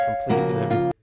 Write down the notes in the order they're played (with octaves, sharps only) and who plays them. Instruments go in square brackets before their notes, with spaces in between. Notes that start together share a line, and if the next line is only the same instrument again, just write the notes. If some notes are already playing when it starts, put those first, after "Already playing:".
Already playing: [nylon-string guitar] C#5 F5
C#3 F3 A#3 C#4 F#4
F4